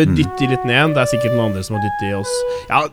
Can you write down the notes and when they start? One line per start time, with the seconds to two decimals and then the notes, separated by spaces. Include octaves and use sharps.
0.23 F#4
0.81 D5
1.74 G#5
2.24 B4